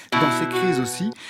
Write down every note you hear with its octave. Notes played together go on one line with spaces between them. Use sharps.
B2 E4
F#4